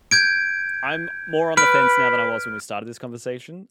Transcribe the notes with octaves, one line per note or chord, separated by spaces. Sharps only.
G6 G#6 D7
B4 F6 D7